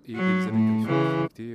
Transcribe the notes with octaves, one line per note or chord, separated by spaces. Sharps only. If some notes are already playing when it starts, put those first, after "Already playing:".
F#3
A2 A3
C#3 E3